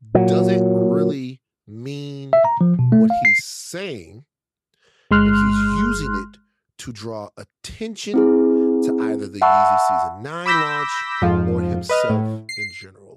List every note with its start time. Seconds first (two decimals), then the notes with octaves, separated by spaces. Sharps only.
0.15 A#2 F#3
2.33 E5
2.45 A#5
2.61 F3
2.79 B2
2.92 A3
3.10 F5
3.25 C7
5.11 G1 G#3 C6 F6 F#6
8.14 C4 E4 G#4
9.42 E5 F#5 A5 B5 C#6 E6
10.46 B5 D6 E6 G6 A#6 B6
11.22 F2 G#2 F3 F4
11.89 B4 D#5 F6
12.09 A2
12.49 C7